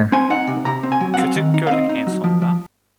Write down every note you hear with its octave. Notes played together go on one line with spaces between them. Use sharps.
C4 G#5
D#4 F#5
C3
C3 A#5
C4
G#5
F#3
F#5
C4 F5
D#3
D#4
F5
C4 D#5
D#4
F#3
F3
F3